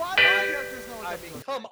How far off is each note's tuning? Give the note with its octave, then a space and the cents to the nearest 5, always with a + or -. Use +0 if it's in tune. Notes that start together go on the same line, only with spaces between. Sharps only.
G4 +0 B4 +20 D5 +20